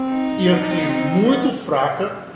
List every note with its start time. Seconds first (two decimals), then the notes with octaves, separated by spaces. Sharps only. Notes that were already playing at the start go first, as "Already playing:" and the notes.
Already playing: C4
0.11 D#4
0.51 B3
0.61 D4
0.69 C4
0.79 B3
0.89 C4
1.29 B3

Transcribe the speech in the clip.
e assim muito fraca,